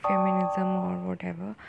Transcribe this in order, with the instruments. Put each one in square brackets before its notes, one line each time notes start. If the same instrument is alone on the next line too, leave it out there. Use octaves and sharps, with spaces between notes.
[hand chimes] D5 G5 A5 C#6 D#6